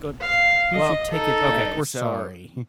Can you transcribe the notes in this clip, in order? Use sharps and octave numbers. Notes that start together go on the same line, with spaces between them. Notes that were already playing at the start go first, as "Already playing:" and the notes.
F5
D#5
D#4 A4